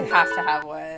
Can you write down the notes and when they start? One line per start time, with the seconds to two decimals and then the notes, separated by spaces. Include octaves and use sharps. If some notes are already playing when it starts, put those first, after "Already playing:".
Already playing: E4 G4 A4
0.11 C#5 F#6 A6
0.31 A4 B5